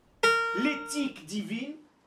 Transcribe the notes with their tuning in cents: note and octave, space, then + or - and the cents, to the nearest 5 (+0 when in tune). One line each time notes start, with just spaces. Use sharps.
A#4 -20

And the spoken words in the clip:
l'éthique divine,